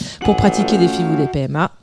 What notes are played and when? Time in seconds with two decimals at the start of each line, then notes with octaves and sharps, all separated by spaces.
0.22 A1 F#4 F#5 G#5
0.60 A3 C#4 F4